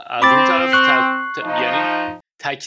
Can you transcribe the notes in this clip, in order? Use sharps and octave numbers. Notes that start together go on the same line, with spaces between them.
C4 B5 D6 A6
C#6 F#6 C7
F3 D#4